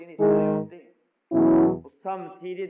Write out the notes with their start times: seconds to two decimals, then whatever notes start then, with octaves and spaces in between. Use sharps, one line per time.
0.20 G#2 D#3 G#3 E4 G#4
1.32 E2 B2 F#3 C#4 E4